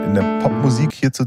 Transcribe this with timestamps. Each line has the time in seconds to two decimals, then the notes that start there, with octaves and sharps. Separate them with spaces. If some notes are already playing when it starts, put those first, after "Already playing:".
Already playing: A3 D4
0.21 A3
0.51 A#2